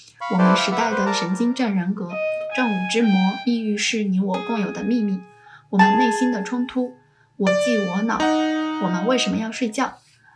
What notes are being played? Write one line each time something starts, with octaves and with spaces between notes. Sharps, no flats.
F5 B5 C#6
E4 G4 A4 B4 C5 D5
E5 F5 G5 B5 F6
B4 E5 F#5
B4 C5
G3 A#4 A5 A#5 D6
D#5
G#5
G5
G#4
G#4 A5
D5
D#4 F#5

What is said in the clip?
我们时代的神经症人格。正午之魔，抑郁是你我共有的秘密。我们内心的冲突，我记我脑，我们为什么要睡觉？